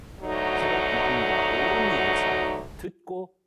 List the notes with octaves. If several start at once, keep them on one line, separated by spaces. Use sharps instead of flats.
D2 F#3 D#4 F#4